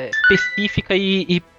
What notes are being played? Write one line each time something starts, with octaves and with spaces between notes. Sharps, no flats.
A6
F#6
B6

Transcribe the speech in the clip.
específica e, e